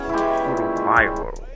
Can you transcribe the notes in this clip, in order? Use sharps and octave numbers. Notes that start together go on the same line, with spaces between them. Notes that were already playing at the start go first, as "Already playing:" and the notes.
Already playing: C#3 E3 B3 C#4
G#3 E4 G4
A#2
G#3
G3